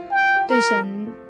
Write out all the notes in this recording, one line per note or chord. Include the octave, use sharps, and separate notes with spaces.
G5
A#4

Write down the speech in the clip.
对神。